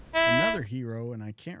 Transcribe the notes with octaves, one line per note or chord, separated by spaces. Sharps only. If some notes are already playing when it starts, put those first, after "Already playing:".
E4